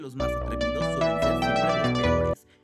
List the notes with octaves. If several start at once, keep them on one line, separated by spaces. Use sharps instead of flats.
B1 D5
B1
B1 D5
E3 D5
E3 E5
B1 E5
B1 G5
E5
B1
D5
B2 D5
D5
E2 B4